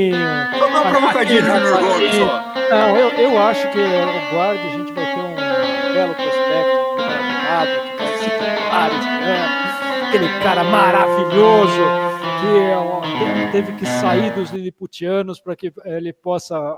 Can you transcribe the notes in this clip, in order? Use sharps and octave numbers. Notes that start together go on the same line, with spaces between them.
B3
C4
C#4
C#4
D4
D4
C#4
C4
A#3
A3
A#3
C4
C#4
D4
D4
D4
C#4
C#4
D4
C#4
D4
C#4
C#4
C4
C#4
C4
A#3
B3
B3
C#4
C4
C4
A3
A3
G#3
A3
G#3
A3
A3
B3
B3
B3
D4
C#4
C#4
C4
B3
C4
G3
G3
F3
E3
F3
F3
E3
D#3
B2
G#2
G#2
B2
A#2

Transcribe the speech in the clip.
Só dá uma provocadinha no Junior Gomes só. Não, eu, eu acho que o guarda a gente vai ter um belo prospecto de primeira rodada que vai ser titular este ano. Aquele cara maravilhoso que ó, teve que sair dos liliputianos para que ele possa